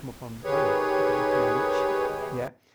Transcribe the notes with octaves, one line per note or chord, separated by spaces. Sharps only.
D#3 G4 G#4 B4 C#5